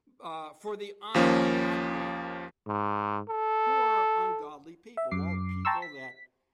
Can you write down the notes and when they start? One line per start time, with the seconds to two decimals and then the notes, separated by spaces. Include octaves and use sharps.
1.14 D#2 F3 A#3 C#4
2.67 G#2
3.28 A4
4.97 E5
5.11 F#2 D6 C7
5.65 G5 A5 A#5 C6 C#6 E6
5.82 B6